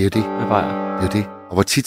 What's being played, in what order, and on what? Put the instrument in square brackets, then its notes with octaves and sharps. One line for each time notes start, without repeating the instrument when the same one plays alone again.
[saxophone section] G2 G3 C#4 A4 D#5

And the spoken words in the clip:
er jo det. med bajer. Det er jo det. Og hvor tit